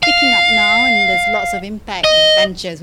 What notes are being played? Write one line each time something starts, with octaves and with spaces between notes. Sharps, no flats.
F5
D#5